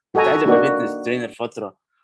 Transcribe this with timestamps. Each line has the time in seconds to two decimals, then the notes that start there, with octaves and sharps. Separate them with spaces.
0.15 F#4 A4 D#5 G#5 A#5
0.46 A#3 D4 D#4 F#4 D5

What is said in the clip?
كنت عايز أبقى fitness trainer فترة.